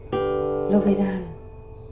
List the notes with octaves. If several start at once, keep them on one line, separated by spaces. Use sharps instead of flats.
D3 G4 B4